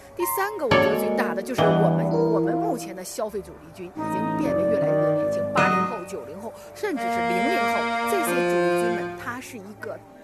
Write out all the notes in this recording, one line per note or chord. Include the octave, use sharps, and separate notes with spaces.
A#5 C6
G#3 A#3 F#4 A4 C#5 D5
E2 G2 E3 D#5 F#5 G5
E4 A#4
F4
A1 D#4
F#1 D5
D#3
G#1
F#3 D#5
A#3
F3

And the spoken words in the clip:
第三个，我觉得最大的就是我们我们目前的消费主力军已经变为越来越年轻，八零后、九零后，甚至是零零后，这些主力军们，他是一个。